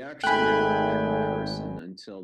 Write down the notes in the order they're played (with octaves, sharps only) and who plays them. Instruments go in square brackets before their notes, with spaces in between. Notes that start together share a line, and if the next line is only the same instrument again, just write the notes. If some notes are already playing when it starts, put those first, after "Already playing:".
[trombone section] G#1 [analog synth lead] A3 [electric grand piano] G5 G#5 [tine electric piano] B5 F#6